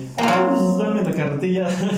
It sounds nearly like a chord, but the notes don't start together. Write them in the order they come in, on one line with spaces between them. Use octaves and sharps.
A#3 F4 F#3 C4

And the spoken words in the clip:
ah, pues dame la carretilla.